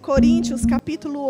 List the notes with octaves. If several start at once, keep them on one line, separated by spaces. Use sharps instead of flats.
A#3
A#3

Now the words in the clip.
Coríntios, capítulo